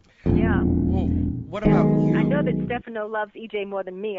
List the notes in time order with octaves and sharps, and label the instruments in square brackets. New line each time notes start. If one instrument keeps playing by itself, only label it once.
[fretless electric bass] E1 A#1 F2
B1 D#3 G#3